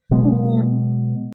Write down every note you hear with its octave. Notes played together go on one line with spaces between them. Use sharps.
B2 F#3 G#3 B3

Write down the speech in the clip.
嗯。